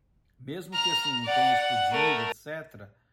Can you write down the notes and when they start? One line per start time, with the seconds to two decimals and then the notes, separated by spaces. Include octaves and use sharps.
0.73 A#5 F6
1.25 D5 F#5
1.58 F#5
1.92 A3 A#4